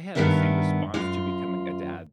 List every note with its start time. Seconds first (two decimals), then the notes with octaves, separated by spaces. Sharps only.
0.15 G2 C3 D#3 B3 A#4 E5
0.94 F#2 F4